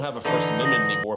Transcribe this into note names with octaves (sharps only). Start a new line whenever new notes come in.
D3 E3 D#4
D#6 A#6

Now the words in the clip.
have a First Amendment anymore.